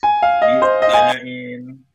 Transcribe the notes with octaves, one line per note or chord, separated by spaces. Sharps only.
G#5
F5
D#5
C5
D#5
G#5